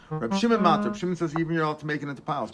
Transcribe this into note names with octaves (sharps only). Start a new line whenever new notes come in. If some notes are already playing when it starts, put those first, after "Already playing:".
D#3
G3
G#3